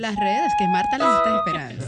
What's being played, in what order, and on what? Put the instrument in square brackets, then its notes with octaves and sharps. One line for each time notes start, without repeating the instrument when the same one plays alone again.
[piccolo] G#5
[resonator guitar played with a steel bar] E4 B4 E5 [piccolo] D#6